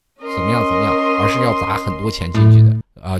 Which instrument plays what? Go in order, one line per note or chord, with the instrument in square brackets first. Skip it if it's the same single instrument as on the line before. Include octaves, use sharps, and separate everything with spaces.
[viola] C#4 D#5 [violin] A#4 C6
[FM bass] A2